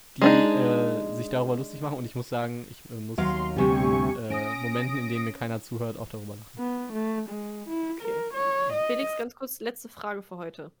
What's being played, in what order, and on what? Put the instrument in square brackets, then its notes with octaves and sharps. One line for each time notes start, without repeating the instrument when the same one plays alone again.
[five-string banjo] G#3 D4 D#4
[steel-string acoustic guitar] D#2 F#3 F5 [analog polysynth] C6
[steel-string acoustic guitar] D2 C3 G3 [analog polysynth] G4 G#5 C#6
[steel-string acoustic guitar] C#4 [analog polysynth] D#6 A#6 D7
[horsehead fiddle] B3
A3
G#3
E4
A#4
C#5
D#5